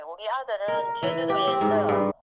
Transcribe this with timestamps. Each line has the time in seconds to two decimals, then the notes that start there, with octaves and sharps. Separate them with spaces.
0.68 A#4
1.03 E3
1.30 G4
1.47 C4
1.61 G#2
1.89 G2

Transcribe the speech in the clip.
우리 아들은 제주도에서